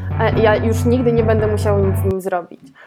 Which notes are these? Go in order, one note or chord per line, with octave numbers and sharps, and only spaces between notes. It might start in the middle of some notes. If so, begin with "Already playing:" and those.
Already playing: F#2
D3
F#2 B3
F#2
D3
D3
F#2
F#2
D3
F#2 G#3
A3